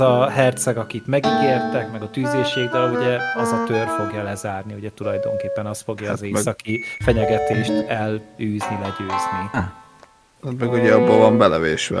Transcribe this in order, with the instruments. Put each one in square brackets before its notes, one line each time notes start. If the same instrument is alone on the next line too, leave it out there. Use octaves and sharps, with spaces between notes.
[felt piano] D3 G#3 D4 [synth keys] F#6
[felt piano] G#2 A4 [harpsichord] A3 [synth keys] A#3 E5 A6 [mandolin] G5
[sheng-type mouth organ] D4
F#6
E4
B3
G5
A#3
G#5
E4
[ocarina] C#5
[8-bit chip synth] C#7
B1 G#2
A4 D5 F#5
B2 A3 A6
A3 D#4 C#5
[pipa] C3 F#3
E4
A3 C4
[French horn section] B2 B3